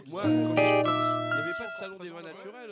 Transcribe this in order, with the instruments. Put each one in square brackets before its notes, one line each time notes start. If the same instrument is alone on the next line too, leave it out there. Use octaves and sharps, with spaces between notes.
[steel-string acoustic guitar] A#2 D#4
[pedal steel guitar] G4 G#4 [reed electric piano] D5
[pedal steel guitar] E5 [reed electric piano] D6 E6
[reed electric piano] F6